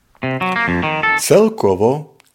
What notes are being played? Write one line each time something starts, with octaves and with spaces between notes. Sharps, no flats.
C3
F#3
A#3
F2
D#3
A4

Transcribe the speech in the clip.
Celkovo